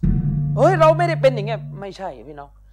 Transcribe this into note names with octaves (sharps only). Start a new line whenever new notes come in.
D3 A#3